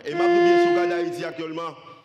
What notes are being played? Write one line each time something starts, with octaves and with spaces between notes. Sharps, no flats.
F4